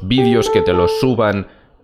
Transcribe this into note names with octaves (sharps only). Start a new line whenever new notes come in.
G4
A4
A4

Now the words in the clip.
vídeos que te los suban